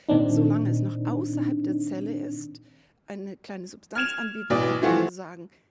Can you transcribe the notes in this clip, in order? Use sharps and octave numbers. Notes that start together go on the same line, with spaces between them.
A#2 D#3 C4 D4 D#4
F6 G#6 E7 F7
A1 B2 E3 D5
E3 F3 A3 C4 F4 F#4